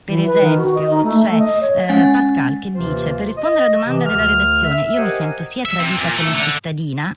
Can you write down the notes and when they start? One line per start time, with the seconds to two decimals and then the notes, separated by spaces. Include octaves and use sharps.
0.08 E3
0.26 B4
0.41 D#3
0.57 F#4
0.75 D#5
0.90 D#4
1.03 A3
1.21 A3
1.38 D#5
1.61 C#5
1.89 G#3 C#4 F#5 G#5 A6
2.75 D#2 C3 E3 F4 C5
3.37 D#5
3.86 C3 E3
4.05 D2 D3 F6
4.63 E5
4.97 G4 A#4 C5 D#5 F#5 G#5
5.65 E5
5.80 C3
5.98 A#2
6.16 A3
6.35 D3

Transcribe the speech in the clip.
Per esempio, c'è eh, Pascal che dice: Per rispondere alla domanda della redazione, io mi sento sia tradita come cittadina,